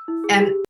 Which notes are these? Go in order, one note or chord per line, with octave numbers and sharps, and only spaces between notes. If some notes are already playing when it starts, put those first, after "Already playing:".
Already playing: E6
E4
G#4
G4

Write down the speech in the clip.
And